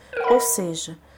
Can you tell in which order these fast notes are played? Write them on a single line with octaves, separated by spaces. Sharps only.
B4 A#4 F#5 B5 D#5